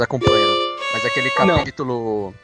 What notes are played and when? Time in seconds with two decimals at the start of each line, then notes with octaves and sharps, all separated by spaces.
0.21 F4 G#4 C5 D5
0.79 C#5
1.36 B4 E5 A5 D6